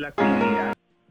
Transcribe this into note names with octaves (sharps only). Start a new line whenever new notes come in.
G#2 G#3 C#4 F4 G#4
A#4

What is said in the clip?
la comunidad